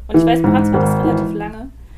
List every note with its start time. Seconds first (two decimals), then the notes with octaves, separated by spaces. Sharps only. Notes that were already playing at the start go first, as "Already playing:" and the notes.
0.14 E3
0.44 G#2
0.74 G#1
1.04 E3